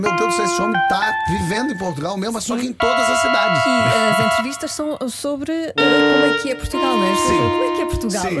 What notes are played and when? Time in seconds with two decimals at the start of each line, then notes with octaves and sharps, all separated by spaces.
0.06 F4
0.74 G5
1.02 A5
2.80 E5 F5 B5 C#6 F6
5.78 D3 A#4
6.73 D#4 F4